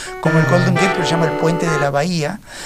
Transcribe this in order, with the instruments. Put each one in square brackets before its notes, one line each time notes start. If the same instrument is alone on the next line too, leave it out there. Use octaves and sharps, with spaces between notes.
[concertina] F#4
[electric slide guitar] E3 [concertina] A#4 D5 D#5
[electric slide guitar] C3
[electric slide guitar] F#4 A4 B4 [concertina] G4 E5 G5
[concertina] D4
F4 G#4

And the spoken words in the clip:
como el Golden Gate, pero se llama el Puente de la Bahía,